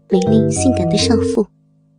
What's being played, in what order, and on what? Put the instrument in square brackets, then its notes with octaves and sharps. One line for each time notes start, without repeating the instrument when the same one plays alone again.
[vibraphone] A#4 B4 G5
[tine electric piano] G2 D3 A3 [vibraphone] E4 G4 B4
[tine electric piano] F#2 [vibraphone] E4 D#5 F#5
[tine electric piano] E3
[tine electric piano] F#2 [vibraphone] C4 A4 A#4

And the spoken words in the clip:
美丽性感的少妇，